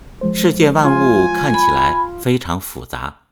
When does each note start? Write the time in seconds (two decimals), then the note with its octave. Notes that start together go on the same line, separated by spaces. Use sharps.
0.21 F3 G#3 C5
0.84 F4 G#5
1.54 B5